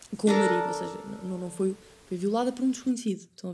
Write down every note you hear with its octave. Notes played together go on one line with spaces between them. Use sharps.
D4 A4 A#4